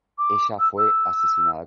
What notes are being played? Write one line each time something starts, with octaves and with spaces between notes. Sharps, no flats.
D6
E6
E6